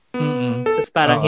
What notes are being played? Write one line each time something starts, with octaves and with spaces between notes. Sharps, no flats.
B3
A4